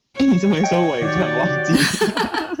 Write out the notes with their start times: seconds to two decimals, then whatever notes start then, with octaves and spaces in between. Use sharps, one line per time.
0.15 C#5
0.64 D#5 G5
1.02 D#3 F#4 G4 D5